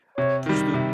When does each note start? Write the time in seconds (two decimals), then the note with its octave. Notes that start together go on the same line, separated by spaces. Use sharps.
0.17 C3 C#5
0.46 D#3 G3
0.74 C3